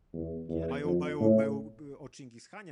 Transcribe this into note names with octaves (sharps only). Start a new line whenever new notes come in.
E2
E2
F2
A2